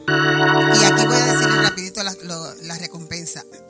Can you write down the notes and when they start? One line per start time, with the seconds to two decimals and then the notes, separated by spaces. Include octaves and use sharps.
0.08 D3 E4 F#4 A#5 F#6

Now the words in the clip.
y aquí voy a decirles rapidito la, recompensa.